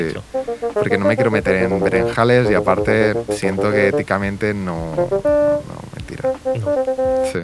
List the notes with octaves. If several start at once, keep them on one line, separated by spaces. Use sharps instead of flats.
C4
A#3
A#3
G#3
A#3
D4
C4
D3
C3
A#2
G2
G2
A#2
G#2
G#2
C3
G#2
G2
G#2
A#2
G#2
G2
G2
C3
C3
D3
F3
G3
D4
C4
C4
D4
C4
C4
C4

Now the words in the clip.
hecho. Porque no me quiero meter en berenjales y aparte siento que éticamente no... No, mentira. No, Sí.